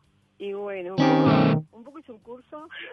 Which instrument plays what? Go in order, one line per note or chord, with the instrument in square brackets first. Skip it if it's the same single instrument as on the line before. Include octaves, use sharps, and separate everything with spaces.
[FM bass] D#3 [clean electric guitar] C4 C#4 G4
[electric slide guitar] B2 G3 A3